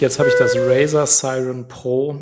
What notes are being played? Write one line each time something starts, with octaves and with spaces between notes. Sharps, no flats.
B4
C5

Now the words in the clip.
Jetzt habe ich das Razer Siren Pro.